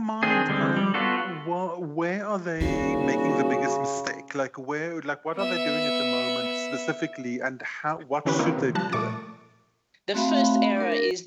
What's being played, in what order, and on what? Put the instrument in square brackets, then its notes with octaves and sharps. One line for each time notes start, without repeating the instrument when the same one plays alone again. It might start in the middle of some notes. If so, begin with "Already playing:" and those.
[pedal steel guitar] D#3 C4 D4 G#4
D3 G3 G#3 C4
G3
B3 F4 F#4 A4
[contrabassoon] D#1 [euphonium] C#3 [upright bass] D#4 [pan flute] F#4
[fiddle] B3 E5
[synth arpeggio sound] D3 E3 C#4 G4 B4
D#3 E3 A#3 C4 C#4
C3
F3 G3 A5 F#6
A#2 A3 C#6 D6 A6
[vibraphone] A3 C4 F#4 E5 F5 B5
D4 A#4
A#4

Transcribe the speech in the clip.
mind, um, wh- where are they making the biggest mistake? Like where, like what are they doing at the moment specifically, and how? What should they be doing? The first error is